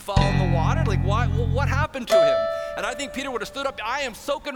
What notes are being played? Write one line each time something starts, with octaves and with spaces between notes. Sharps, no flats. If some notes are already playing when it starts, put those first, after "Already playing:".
F1 C#3
D5 E5